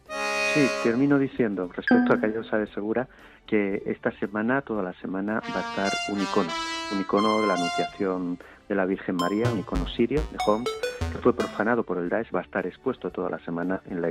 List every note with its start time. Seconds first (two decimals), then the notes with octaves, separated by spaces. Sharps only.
0.10 G#3 C#4 D#5
1.87 B3 G6
5.42 A#3
5.84 F5
6.17 G3
6.48 E4
7.17 C6
7.55 F5
9.19 C6
9.45 A#2
9.75 G1
10.17 A1
10.40 F#5
10.66 A4
10.83 B4
11.01 E2
11.40 A3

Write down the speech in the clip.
Sí, termino diciendo respecto a Callosa de Segura que esta semana, toda la semana, va a estar un icono un icono de la Anunciación de la Virgen María, un icono sirio de Homs, que fue profanado por el Daesh, va a estar expuesto toda la semana en la